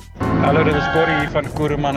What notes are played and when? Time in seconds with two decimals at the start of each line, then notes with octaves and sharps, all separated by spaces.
0.20 E2 A2 F#3 C4 C#4
0.73 C#5 F5 G5 G#5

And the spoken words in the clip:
Hallo, dit is Corrie hier van Kuruman.